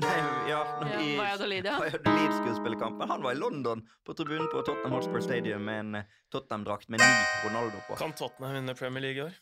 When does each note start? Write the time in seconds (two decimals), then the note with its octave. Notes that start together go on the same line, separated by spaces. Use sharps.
0.02 D3 A#4
2.06 G#3 D#4 E4
4.26 E6
4.40 A#4 D#6
4.68 E4 A4 C5 C6
4.91 F3 G3 G#3 D#4 G4 B4
6.99 C5 D#5 F#5 G5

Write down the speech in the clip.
Nei, ja, når Ja, de Valladolid, ja. Valladolid skulle spille kampen. Han var i London på tribunen på Tottenham Hotspur Stadium med en eh, Tottenham-drakt med ni Ronaldo på. Kan Tottenham vinne Premier League i år?